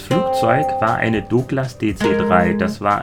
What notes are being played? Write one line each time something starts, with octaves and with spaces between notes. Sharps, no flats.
C4
G#3 A#4